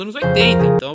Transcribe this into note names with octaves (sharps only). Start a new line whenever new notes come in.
F2 C#3 F3 C5
A#4
C#3 F3 G#4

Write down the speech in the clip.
anos 80, então